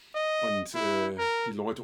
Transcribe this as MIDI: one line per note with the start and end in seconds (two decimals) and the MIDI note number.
0.15 0.64 75
0.75 1.07 64
1.18 1.48 70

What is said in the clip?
Und äh, die Leute